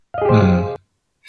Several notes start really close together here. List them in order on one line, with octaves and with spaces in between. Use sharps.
F5 D#5 G#4 G4 C5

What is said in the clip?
Mhm.